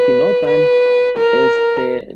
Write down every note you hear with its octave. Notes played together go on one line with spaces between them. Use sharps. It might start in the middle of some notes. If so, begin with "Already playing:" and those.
Already playing: B4
B4
A#4